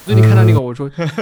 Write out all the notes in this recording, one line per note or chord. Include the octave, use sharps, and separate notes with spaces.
A2